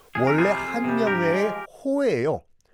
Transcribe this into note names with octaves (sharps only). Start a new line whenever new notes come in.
F2 G#4
A#4
C3 G3 F4 G#4
F2
C3 G3
G2 G4 A#4
F3 G#3